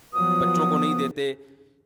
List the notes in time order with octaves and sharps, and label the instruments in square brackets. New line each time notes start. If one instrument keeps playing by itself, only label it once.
[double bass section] F3 F#3 B3 [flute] D#6